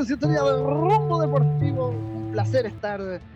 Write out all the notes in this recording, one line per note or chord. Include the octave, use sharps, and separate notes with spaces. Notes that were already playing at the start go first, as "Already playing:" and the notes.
D3
A2